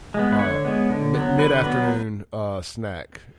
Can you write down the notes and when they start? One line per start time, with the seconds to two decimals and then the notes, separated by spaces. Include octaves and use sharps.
0.14 G#3 B3
0.32 B4
0.39 D3 C#5
0.65 G#3 B3
0.90 D3
1.14 F#3 B3
1.39 D3 B4
1.64 F#3 B3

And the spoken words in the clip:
Uh, m- mid afternoon uh, snack.